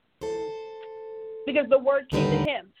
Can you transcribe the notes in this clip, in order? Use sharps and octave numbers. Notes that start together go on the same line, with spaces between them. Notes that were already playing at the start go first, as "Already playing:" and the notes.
A4 C5
D#2 A2 D3 G3 D#4 B4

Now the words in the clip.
Mm because the word came to him.